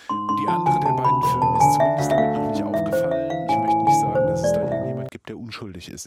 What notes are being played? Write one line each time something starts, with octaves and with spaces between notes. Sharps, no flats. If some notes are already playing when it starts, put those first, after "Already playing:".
G#2 C6
G#2 C6
F3 A5
D2 G#5
C3 A5
D2 B5
E1 B5
E1 A5
A5
D3 G#5
D4 E5
D2 F5
E5
A3 F5
D4
G#2
E2 E5
E2 C5
E3 E5
E3 F5
A2 G#5
E3 G#5
D3 G#5
E1
C5
E2
G#3 D5
C2
E5
C3